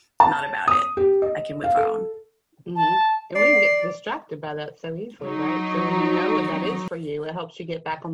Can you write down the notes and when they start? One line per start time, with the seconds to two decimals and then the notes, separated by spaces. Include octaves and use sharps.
0.20 A5
0.67 D#6
0.97 G4
1.22 D#5
1.64 F5
1.77 A4
2.76 A5
3.35 D5 C7
5.23 F#3 D#4